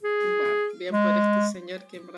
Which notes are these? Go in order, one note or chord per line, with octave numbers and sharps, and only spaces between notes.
G#4
G#3